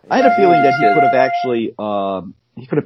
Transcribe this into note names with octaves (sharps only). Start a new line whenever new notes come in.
F5